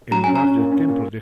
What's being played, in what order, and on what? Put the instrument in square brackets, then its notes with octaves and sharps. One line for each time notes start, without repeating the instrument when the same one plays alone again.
[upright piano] F#3 [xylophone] A#5
[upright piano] C#4 [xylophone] G#5
[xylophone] A#5
[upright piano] C#4
A#2
C#4
A#2